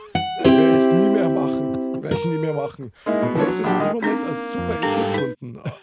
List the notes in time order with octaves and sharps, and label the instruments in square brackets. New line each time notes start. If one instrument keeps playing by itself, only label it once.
[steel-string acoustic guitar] F#5
C4 E4 G4 C5
A#4
[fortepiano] G#3 A#3 D#4 E4
B2
E3 F3 B3 D4 C#5
F#3
A#1 D4 G4 F#5
D#3 G#3 D#4
[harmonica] A#3 [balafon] C4 D4 D#4
[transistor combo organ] F2
[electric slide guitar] G#2 G3 F5 [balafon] D4 [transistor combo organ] G4 A4
[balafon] D#4 B4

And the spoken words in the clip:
Werde ich nie mehr machen. Werde ich nie mehr machen. Ich habe das in dem Moment als super Idee gefunden.